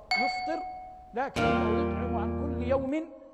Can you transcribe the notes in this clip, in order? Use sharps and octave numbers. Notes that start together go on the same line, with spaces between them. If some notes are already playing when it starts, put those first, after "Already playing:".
F#5
E2 A#2 G3 A#3 F4